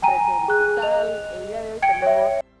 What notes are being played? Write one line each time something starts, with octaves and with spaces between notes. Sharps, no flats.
G5 G#5 A#5 D#7
G#4 F#6
D#5 F7
G5 G#6 C#7 D7
C#5 E5